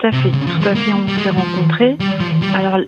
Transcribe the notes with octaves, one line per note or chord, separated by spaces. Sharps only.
C3
C#3
F3
G#3
A#3
G3
G#3
F3
G3
F3
G3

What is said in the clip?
à fait, tout à fait. On s'est rencontrés. Alors